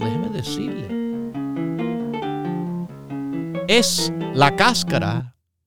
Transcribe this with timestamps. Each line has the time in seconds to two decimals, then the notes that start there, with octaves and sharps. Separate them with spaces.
0.01 A#3 A4
0.23 D2
0.46 D3
0.68 G3
0.89 A#3
1.13 C#2
1.35 C#3
1.56 E3
1.79 A#3 F4
2.00 D2
2.14 A4
2.22 D3 G4
2.45 F3
2.66 C#2
2.89 C#2
3.10 C#3
3.33 E3
3.54 F2 C#5
3.77 F2 C#5
3.98 E3 A#4
4.21 G3 A4
4.43 F2 G4
4.65 F2
4.87 E3